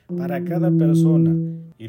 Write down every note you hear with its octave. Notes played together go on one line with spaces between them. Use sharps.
F3
E3